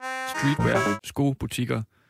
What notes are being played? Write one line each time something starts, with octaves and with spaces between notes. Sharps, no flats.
C4
E3 G#3 D#4
A#1 D#4 A#4
G3 E4 C#5
G#2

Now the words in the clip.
streetwear skobutikker,